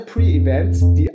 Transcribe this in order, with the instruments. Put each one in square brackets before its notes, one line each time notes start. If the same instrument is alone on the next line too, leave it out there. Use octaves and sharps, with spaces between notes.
[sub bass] F2
F2